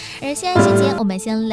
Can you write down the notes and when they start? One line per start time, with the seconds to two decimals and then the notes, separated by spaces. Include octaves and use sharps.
0.55 A2 G3 F4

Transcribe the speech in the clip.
而现在时间，我们先。